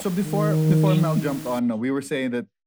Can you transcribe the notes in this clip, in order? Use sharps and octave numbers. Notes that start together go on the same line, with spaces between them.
D#3